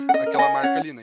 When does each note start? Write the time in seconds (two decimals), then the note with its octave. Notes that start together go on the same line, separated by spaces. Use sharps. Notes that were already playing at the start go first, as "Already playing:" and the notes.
Already playing: C#4
0.09 F#5
0.14 D#5
0.26 A#4
0.34 F#5
0.38 D#5 G#5
0.63 C#4 C#5 F#5